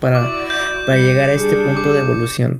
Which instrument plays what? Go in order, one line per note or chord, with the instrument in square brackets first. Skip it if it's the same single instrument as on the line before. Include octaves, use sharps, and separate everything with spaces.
[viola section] E4 F#4 D5 [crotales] D6
[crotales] G6
[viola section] G3 [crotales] G6 C#7
[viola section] G3 D4 G#4
[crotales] D6